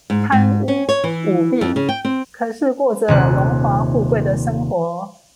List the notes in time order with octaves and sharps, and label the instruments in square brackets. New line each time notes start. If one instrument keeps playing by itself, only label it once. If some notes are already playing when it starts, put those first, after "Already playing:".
[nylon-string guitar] G#2
G#2
C#4
C#5
E3
F2
C#3
G5
C4
[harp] D#1 C3 F#6